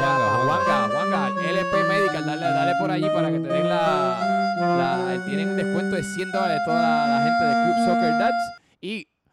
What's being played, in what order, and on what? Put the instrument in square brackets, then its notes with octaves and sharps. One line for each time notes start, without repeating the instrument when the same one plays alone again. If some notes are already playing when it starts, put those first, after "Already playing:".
Already playing: [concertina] C5
C#5
[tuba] G#3 [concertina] D5
[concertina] D5
[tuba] G3
[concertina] C#5
[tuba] F3 [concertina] C#5
[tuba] E3 [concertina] D5
[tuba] D#3 [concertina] F#5
[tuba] C#3 [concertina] F5
[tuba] D#3
[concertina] D#5
[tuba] E3
[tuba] F3 [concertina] D#5
[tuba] F#3 [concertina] E5
[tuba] G3 [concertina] F5
[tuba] F3 [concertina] F5
[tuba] F#3 [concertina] F#5
[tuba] G3
[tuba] G#3 [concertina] F5
[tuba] A#3 [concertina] F5
[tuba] A#3
A#3
A#3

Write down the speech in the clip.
allá, Juanga, para Juanga. Juanga, Juanga, LP Medical, dale, dale por allí para que te den la, la el- tienen el descuento de 100 dólares de toda la, la gente de Club Soccer Dads y